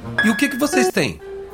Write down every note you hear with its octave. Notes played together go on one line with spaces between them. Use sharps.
G#6
F#4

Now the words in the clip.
E o que, que vocês têm?